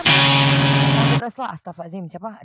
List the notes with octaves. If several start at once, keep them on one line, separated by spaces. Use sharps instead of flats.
D#2 C#3